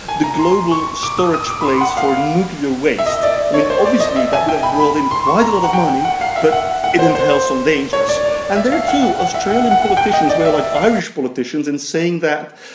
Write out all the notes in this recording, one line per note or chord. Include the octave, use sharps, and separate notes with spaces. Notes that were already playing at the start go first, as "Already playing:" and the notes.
G#5
A#5
C6
C#6
D6
D#6
D#6
D6
B5
C6
F#5
F5
E5
D#5
D5
C#5
C5
D5
D#5
E5
G#5
G5
B5
B5
C6
C#6
A#5
F#5
G5
F#5
F5
E5
F#5
F#5
C5
C5
C#5
D5
D5
E5
F5
F#5
F#5
F#5
E5
F#5
F#5
F#5
F#5
G5
D#5
D5
E5
F5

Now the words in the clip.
the global storage place for nuclear waste. I mean, obviously, that would have brought in quite a lot of money, but it entails some dangers. And there too, Australian politicians were like Irish politicians in saying that,